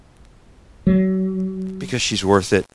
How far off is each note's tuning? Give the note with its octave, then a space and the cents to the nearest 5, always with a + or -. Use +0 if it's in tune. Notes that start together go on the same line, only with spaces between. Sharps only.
F#3 +35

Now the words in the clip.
because she's worth it.